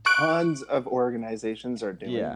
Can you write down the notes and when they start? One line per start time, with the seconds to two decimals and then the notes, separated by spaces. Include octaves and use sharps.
0.06 C#6 F#6 D7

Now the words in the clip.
Tons of organizations are doing Yeah.